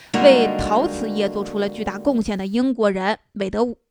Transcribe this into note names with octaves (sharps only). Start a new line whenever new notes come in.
D3 G3 G#3 A#3 D#4 F#4